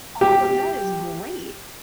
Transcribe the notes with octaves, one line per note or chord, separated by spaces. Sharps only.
G4